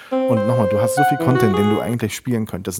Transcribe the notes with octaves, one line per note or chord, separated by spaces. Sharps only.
C4
C5
F#5
E3
F#4
G#4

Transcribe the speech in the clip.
Und nochmal, du hast so viel Content, den du eigentlich spielen könntest.